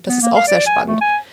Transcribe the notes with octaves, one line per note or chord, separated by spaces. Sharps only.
B3
A#3
F5
D5
G#5
A3
G#5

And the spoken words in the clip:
Das ist auch sehr spannend.